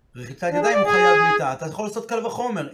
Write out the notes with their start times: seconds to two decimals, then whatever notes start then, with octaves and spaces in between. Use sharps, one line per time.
0.51 D4
0.62 G#4
0.73 D5
0.84 G#4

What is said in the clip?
רחיצת ידיים, הוא חייב מיתה. אתה יכול לעשות קל וחומר.